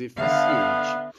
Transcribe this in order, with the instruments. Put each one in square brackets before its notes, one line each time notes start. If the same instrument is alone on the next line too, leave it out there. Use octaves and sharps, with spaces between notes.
[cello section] D3 F5 [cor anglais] B3 [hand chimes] E5